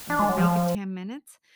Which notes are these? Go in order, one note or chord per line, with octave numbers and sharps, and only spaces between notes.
D4
G#3
F#3
F3